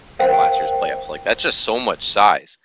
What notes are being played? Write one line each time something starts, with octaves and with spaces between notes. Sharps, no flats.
A#4 C5 F5 G5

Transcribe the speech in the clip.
in last year's playoffs. Like that's just so much size.